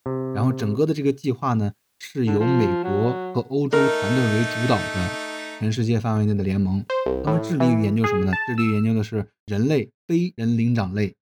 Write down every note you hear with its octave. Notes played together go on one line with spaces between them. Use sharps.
C3
D3
F3
F#3
A3 D#4 A#4
C5
C2
A2
E3
G#4
A5
E6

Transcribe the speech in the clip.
然后整个的这个计划呢，是由美国和欧洲团队为主导的全世界范围内的联盟。他们致力于研究什么呢？致力于研究的是人类非人灵长类